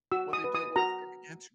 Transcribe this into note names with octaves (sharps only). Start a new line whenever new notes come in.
F#4 E6
D#6
B4
D#6
F#4 A#5